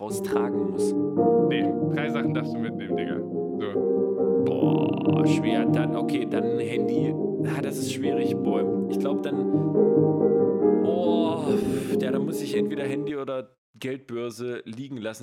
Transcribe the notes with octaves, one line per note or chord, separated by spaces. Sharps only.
G3
D4 G#4
G3
D4 G#4
D3
F3 A#3 F4 A#4
D3
F3 A#3 F4 A#4
D#3
A#3 F4
D#3
A#3 F4
F3
C4 F4 G#4
F3
C4 F4 G#4
G3
C4 G4 A#4
G3
C4 G4 A#4
C3
D#3 G3 A#3 D4
C3
D#3 G3 A#3 D4
D#3
A#3 D4 F4
D#3
A#3 D4 F4
D3
G#3 D4 F4 A#4
D3
G#3 D4 F4 A#4
D#3
G#3 C4 G4
D#3
G#3 C4 G4
C3
G3 D4 F4 A#4
C3
G3 D4 F4 A#4
G3
D4 G4
G3
D4 G4
D#3
G#3 C4 G4 A#4
D#3
G#3 C4 G4 A#4
G3
A#3 D#4 G#4
G3
A#3 D#4 G#4
C3
F3 G#3 C4 G4
C3
F3 G#3 C4 G4
G#3
D4 G#4
G#3
D4 G#4